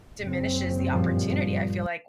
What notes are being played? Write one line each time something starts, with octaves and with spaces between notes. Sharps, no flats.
F#1 C#3 C4
G2 A#2 F3